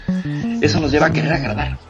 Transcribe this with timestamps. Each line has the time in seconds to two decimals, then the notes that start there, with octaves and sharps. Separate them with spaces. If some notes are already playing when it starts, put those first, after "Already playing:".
0.08 F#3
0.25 D3
0.43 A#3
0.64 G#2
0.83 D1
1.00 E3
1.13 D#3
1.34 C#3
1.46 G#2
1.59 C2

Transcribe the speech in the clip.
Eso nos lleva a querer agradar.